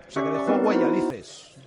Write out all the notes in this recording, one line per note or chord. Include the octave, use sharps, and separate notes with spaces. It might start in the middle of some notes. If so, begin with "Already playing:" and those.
C#4 G4 E5 C#6
D5
B3 C4 D#4 A#4 B4
B3 D#4 E4 F#4 C5